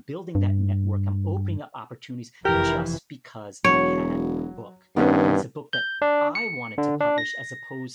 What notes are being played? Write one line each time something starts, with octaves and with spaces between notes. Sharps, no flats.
G2
F1 F2 E3 E4 G4 A#4
E1 F#3 C#5
G2 D#3 B3 C#4
G6
D4
C#7
D3
D4
A#6